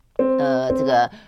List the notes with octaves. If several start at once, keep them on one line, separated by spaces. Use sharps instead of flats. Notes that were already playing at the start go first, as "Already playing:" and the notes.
C4
C4